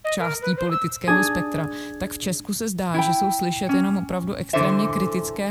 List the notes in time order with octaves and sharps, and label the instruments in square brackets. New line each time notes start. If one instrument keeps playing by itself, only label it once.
[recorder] D#5
A#4
B4
C5
E6
[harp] D4 G#4
[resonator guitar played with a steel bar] E4 G5
C#4
D3 E3 A4 C5 E5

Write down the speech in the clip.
částí politického spektra, tak v Česku se zdá, že jsou slyšet jenom opravdu extrémně kritické